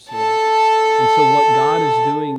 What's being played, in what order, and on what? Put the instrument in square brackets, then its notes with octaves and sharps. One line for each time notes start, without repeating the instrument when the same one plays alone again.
[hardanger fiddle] A4 A5